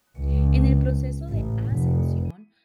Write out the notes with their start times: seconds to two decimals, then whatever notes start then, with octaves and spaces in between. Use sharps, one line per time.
0.18 C#2
1.30 A1
1.74 F1